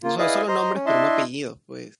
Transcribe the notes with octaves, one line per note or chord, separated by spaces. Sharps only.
A#3 F4
E4 G#4 B4 D5 D#5 F5
C5 D#5 A#5 C6
C#4
D4 E4 D#5 E5 A5 C6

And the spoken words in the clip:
No solo, solo nombres, pero no apellidos, pues.